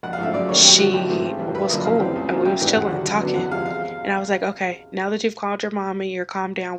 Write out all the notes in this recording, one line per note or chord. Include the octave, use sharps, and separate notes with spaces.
A#1 F#5
F5
G#2 F3 A3 E5
F#2 D5
D#3 G3 A#3 C#5
F#2 G4
D3 F3 F#4
A1 G4
G#2 E3 A3 C4
G#1
G2 E3
G#1 B4
F#2 D3 F3 A#3 D#5
A2 F5
E3 G3 C4
C#2
B2 F#3 A#3
A1 G5
G#2 E3 G3 B3 G5
D#2 F#5
D3 F#3
F#2
D3 F#3 B3
E2 F#5
C3 F3 G#3 F5
F5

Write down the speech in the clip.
she was cool and we was chilling, talking. And I was like, okay, now that you've called your mom and you're calmed down,